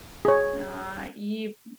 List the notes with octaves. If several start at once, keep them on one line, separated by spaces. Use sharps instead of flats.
G#4 C#5